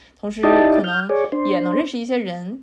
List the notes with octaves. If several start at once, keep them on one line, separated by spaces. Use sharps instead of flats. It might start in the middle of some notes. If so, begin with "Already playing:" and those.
D#4 E4 G4 D5 D#5 A5
F6 G6
G#4 C#5 D5
D4 C5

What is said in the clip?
同时可能也能认识一些人。